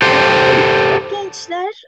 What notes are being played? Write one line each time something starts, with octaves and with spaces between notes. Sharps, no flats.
G4 A4 C5